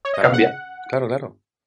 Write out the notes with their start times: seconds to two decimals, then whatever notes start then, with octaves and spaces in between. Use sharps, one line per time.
0.05 C#5
0.14 D#5
0.23 F5
0.33 C#3 F#5